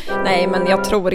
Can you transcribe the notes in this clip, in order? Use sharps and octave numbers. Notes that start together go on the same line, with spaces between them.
C#2 C3 G3 G4
G4
G4
F5